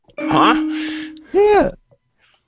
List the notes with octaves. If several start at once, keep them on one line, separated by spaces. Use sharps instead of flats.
C#4 D#4 D5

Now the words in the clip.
Huh? Yeah.